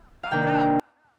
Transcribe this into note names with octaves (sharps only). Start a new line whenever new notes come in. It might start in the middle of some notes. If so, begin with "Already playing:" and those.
F5
C3 D#3 A#3 D4 G5